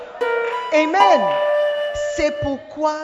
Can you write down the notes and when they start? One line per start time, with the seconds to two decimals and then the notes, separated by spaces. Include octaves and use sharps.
0.21 A#4 B4
0.52 B5
1.00 D5 G5 B5